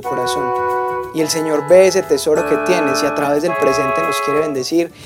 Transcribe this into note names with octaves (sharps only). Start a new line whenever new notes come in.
F#4 B4 F#5
G#4 B4 E5 A5
A3 D4 A4 D5 G#5
G#4 C#5 E5 G#5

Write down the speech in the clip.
corazón. Y el Señor ve ese tesoro que tienes y a través del presente nos quiere bendecir